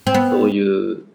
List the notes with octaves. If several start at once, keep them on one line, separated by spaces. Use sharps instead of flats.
C4
B3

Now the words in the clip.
そういう